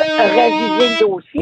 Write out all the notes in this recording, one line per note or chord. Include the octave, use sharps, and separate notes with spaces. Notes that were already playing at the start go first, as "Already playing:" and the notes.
Already playing: D#4
E4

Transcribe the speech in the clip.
réagigé le dossier.